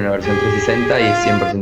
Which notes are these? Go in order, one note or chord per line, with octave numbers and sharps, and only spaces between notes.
G4 G#4
F4 F5